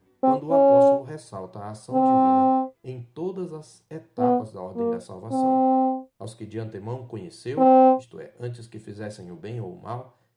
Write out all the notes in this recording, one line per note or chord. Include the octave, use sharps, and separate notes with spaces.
C4
C#4
C4
B3
A#3
C4
C4